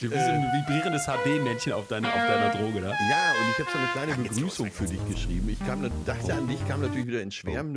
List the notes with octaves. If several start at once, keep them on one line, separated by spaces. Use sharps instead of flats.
F#5
F5
B4
A#3
G#5
C5
F4
E2
G#2
E1
G3
D#2
A#2
E4
C#3
G2
D4